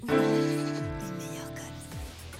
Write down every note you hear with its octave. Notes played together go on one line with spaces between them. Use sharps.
D3 A3 C4 E4